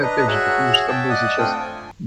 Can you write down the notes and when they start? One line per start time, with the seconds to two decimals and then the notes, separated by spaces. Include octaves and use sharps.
0.02 D4 B4 D#5 A#5
0.27 F#4 G#4 C#5 E5 F#5
0.88 C#5 E5 G5 A5
1.09 D5 D#5 F#5 D#6
1.38 A3 C4 D4 F4 G5 D#6
1.60 G#5